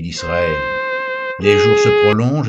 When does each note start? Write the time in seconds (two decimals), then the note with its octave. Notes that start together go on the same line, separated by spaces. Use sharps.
0.20 C5
1.43 G#4